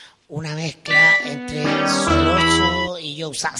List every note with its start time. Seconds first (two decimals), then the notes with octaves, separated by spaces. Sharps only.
0.87 D5 B6
1.22 B3
1.64 D#3 G3 C#4
2.07 E2 E4
2.36 B5